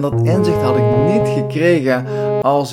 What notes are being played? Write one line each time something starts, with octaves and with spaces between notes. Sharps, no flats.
A#2
G#2 G#3
G#2
A#2
A#2
C3
C3
G#3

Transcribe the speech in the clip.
dat inzicht had ik niet gekregen als